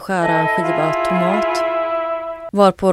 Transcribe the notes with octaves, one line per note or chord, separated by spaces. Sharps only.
E4 A4 D#5 G#5
F4 G#4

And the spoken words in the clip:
skära en skiva tomat. Varpå